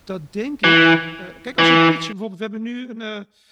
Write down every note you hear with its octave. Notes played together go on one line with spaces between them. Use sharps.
E3
E3